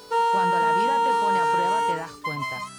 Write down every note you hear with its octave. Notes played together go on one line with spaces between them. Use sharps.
A#4
C6
C6